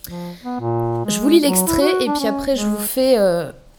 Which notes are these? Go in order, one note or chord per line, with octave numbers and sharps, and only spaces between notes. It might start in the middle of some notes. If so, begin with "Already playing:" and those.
F3
B3
A#2
G#3
F#3
E4
F#4
D4
C#4
G#3